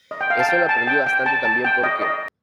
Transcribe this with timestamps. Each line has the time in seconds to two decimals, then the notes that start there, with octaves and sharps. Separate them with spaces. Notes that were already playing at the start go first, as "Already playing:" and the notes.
0.11 D#5
0.21 G5
0.30 F5
0.40 A5
0.49 G5
0.69 A5
0.87 G5
1.07 G5
1.26 A5
1.45 A5
1.65 G5
1.83 D#5
2.02 D#5